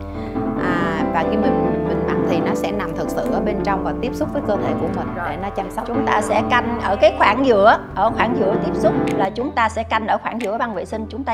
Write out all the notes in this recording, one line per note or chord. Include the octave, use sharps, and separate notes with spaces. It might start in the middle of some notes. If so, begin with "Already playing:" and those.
Already playing: G2
A2
A2 C3
A2 C3
B2 D3
C3 E3
E3 G3
C4 E4
B3 D4
A3 C4
F3 A3
E3 G3
D3 F3
C3 E3
A2 C3
G3 B3
B3 D4
B3 D4
C4 E4
B3 D4
A3 C4
F3 A3
D3 F3
D3 F3
G2
A2
G2
A2
G2 B2
A2
A2
G2
A2
G2 B2
A2 C3
F3 A3
F3 A3
E3 G3
D3 F3
E3 G3
F3 A3
D3 F3
C3 E3